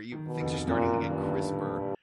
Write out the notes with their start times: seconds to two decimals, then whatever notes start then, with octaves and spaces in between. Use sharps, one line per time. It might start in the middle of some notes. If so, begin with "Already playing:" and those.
0.12 D#3
0.26 B2
0.40 F1
0.67 F#2 A#2
0.96 D#3
1.10 G2
1.23 G1
1.52 A#2
1.80 G3